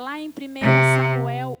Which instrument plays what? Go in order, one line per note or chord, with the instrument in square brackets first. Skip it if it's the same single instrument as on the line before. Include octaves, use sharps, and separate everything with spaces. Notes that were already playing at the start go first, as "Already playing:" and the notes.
[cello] C3